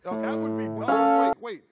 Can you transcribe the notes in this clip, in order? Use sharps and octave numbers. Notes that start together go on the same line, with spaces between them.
A2
C#4 A4 F5